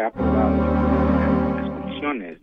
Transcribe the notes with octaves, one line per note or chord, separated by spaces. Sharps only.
D#2 G3 C4 C#4